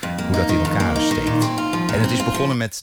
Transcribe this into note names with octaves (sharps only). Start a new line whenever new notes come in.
F2
A#3
D#4
D#3
F2
A#3
D#4
D#3
A#2
C4
F4
F3
A#2
C4
F4
F3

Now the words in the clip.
hoe dat in elkaar steekt. En het is begonnen met.